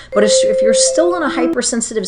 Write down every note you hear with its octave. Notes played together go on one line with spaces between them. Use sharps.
C5
E5
E4